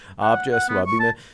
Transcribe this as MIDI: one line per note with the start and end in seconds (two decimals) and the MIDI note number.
0.22 0.46 78
0.52 0.66 78
0.69 0.80 59
0.86 0.98 85
1.00 1.10 81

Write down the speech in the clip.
آپ چاہے سوابی میں